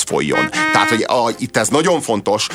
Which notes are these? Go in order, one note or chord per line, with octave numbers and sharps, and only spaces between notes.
D#4
D#4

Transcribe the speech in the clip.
folyjon. Tehát, hogy a, itt ez nagyon fontos,